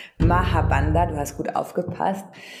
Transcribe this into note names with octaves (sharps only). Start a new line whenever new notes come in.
A1 E2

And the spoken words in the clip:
Mahabanda, du hast gut aufgepasst.